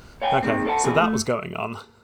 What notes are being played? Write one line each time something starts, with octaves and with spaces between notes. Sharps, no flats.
C#5 F5 G5 G#5
C3 D#3 F3 G#3 A#3 C4
A4 C5 D5 F5 F#5 A5
B2 D3 E3 C4 F4 G#4
A3